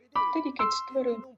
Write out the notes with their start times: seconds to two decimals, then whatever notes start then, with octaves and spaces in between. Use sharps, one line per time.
0.16 B5 D6
0.59 C6 E6